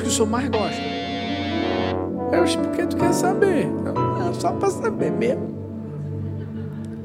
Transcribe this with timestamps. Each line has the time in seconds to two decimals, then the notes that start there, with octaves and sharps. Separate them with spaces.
0.53 A#2 F5
1.60 F#2
2.17 B3
2.99 G1 D3 F#4 D5 A#5 E6
3.95 E1 B2 B5 E6
4.98 E3 F3 G#3